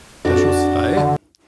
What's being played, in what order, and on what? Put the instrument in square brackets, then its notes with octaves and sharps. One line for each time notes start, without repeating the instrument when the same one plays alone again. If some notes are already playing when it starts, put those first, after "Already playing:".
[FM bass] F2 [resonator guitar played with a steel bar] D4 F#4
[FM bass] D3